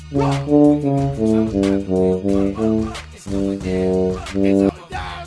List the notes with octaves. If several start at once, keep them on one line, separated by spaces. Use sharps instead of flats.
C#3
D3
C#3
A2
G2
F#2
G2
A2
G2
F#2
G2